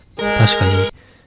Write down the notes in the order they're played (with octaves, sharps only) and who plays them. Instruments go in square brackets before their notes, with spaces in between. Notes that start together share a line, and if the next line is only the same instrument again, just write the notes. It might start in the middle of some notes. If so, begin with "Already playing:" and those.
[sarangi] G#3 [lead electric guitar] A#4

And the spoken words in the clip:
確かに